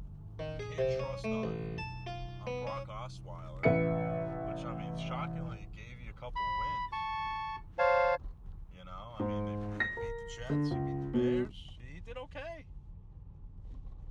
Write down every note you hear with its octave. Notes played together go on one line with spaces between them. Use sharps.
D#3
G#4
C3
C#4
A3
A1
A5
F4
B3
C#4
A1 B4 E5 C#7
B5
A5 C#6
C5 C#5 F5 A5
G#2
A#6
A#4
D3
C#2
B2